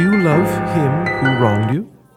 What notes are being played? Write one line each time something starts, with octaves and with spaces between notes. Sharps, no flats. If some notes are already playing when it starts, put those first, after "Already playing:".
Already playing: G1 F2 F6 A6
C7
A1 G#2 F3
B6
F#6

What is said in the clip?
you love him who wronged you?